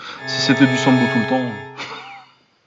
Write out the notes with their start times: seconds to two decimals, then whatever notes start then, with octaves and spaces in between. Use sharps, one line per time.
0.20 C3 G#4 A4 G#5 A#5 A6